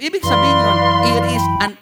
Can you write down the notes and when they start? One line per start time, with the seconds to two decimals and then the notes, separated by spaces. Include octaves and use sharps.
0.23 F#2 E3 B4 D5 F5 C6
1.33 G5 B5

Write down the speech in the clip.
ibig sabihin yon, it is an